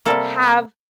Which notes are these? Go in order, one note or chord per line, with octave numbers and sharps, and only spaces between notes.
C3 G3 A#3 A4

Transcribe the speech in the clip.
have